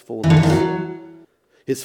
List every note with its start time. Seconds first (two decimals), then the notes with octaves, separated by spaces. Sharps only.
0.24 E3
0.30 D3
0.37 E3
0.43 D#3
0.50 F#3